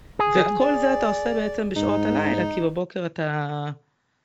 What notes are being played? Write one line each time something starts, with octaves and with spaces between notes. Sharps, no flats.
G#4
D5
G#2 D#4